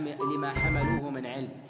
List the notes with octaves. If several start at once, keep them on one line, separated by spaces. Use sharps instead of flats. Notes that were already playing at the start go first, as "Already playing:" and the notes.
G4 B5 D6
F1 C2 G2 C7
F#1 A#3 A#5 A6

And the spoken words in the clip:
لما حملوه من علم.